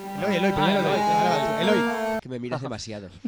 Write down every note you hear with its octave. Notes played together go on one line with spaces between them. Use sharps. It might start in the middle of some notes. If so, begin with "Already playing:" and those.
Already playing: G3
G#3
A3
A#3
A3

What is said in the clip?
Eloy, Eloy, primero Ah, Eloy. Eloy. Ahora vas Eloy. tú. Eloy, Es que me miras demasiado.